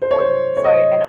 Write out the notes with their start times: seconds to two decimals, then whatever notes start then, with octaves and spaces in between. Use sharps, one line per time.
0.02 C5
0.11 C#5
0.20 C5
0.57 C#5
0.64 D#5